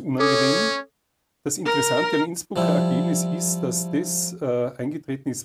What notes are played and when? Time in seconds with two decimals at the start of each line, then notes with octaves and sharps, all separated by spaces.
0.19 C#4 A4 C#5 D6 D#6
1.66 A#4
2.56 F3 G3 E4